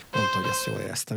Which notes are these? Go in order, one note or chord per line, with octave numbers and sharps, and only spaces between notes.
C5
C5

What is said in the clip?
mondta, hogy ezt jól éreztem.